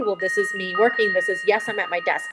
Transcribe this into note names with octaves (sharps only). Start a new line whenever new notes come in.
D#6
A#6
D#6
F7
D#6
A#6
A#6
F7
A#6
F7
D#6
D#6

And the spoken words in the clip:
well, this is me working. This is, yes, I'm at my desk.